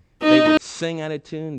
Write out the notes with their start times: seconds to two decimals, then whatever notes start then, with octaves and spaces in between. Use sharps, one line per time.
0.22 D#4